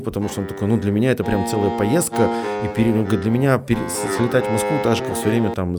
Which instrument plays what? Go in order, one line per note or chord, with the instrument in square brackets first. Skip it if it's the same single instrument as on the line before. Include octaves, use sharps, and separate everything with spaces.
[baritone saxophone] F2
G2
A#2
A#2
G#2
G#2
G2
F2
F2
G#2
G2
F2
G2
G#2
A#2
C3
A#2
C3
A#2